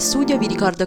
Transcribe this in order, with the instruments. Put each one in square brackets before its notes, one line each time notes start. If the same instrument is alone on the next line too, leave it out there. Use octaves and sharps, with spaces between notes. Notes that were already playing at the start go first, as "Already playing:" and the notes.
Already playing: [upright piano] F3 A3 [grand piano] D4
[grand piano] A4
[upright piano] G3 A#3
[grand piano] E3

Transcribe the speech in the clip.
studio, vi ricordo